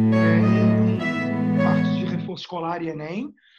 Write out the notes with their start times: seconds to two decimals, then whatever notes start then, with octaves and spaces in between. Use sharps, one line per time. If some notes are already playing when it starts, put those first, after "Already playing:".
Already playing: A2 F#3 A3
0.13 C#5
0.42 D#5
1.00 A2 E3 G#3 B3 E5
1.58 C#5